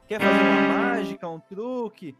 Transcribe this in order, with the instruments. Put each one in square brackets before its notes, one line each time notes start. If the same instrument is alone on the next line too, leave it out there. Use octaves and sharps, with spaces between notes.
[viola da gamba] G3 G#3 C#4